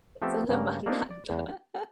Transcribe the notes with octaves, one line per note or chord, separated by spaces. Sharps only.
F3 A3 B3 C4 G4 A4
G2 C#3 A#3
A#3 C4 D4 D#4 F4 G4
D5
E2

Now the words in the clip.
真的蛮难的，